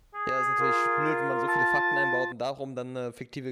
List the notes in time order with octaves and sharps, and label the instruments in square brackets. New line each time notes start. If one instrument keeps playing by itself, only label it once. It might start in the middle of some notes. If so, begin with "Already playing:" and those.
[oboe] G#4
[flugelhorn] F4 [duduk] A#4
[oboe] A5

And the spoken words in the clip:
Ja, ist natürlich blöd, wenn man so viele Fakten einbaut und darum dann eine fiktive